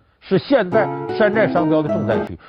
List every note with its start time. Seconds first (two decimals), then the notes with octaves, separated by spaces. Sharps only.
0.72 C#3 F4 A4
1.09 F#4
1.33 C#3 C4 E4
1.57 D#4 A#4
1.86 G#2 E5
2.11 F3 G3 A#3 D#4 F#4 G#4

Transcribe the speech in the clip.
是现在山寨商标的重灾区。